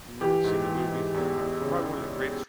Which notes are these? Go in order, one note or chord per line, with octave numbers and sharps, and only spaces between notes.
E3 G4
G#2
E3
G#2
E2
E2
C#3